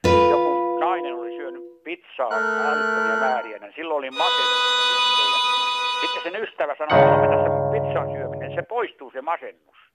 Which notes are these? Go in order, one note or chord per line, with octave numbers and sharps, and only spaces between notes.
F4 B4
A3 A#4 F#6
B4 D#6
C#2 G2 D#3 F#5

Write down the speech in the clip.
joku nainen oli syönyt pizzaa älyttömiä määriä, niin silloin oli masennusta sitten ja sitten sen ystävä sanoi, että lopeta se pizzan syöminen, se poistuu se masennus.